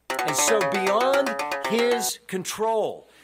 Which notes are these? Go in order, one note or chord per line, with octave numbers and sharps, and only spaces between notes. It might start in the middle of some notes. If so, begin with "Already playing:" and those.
C3
B2
C3
D3
C#3
C#3
B2
C3
B2
C3
C#3
D3
C#3
C3
C3
B2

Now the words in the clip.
And so, beyond his control,